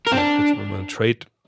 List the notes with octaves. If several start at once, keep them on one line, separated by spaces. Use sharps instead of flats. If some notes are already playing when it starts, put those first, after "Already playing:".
A#4
C4
D4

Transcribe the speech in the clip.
Also jetzt, wenn man einen Trade